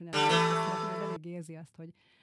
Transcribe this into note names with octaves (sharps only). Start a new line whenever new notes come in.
D3 G3
E3 A3